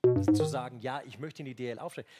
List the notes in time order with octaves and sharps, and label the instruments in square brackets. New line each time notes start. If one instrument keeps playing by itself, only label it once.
[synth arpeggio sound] B2
G2
G#2
D#3